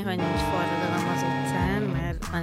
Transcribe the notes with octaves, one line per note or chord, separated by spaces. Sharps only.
G2 D3 D#4 A#4 E5 G#5 A#5
C#3 C4